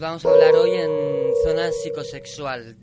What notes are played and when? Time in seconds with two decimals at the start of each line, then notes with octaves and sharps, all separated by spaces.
0.25 A#4 B4 C#5